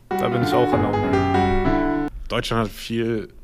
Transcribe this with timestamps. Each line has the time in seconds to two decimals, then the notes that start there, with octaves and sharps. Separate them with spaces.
0.11 G3 F#4
0.32 F4
0.41 D3
0.52 F#4
0.72 G1 G#4
0.93 G#4
1.03 F#2
1.13 G4
1.34 G3 F#4
1.65 D3 E4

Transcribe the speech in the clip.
da bin ich auch anderer Meinung. Deutschland hat viel.